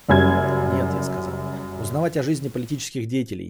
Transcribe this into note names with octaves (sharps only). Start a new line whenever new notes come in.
F#1 F#2 G3 G#6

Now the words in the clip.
Нет, я сказал. Узнавать о жизни политических деятелей?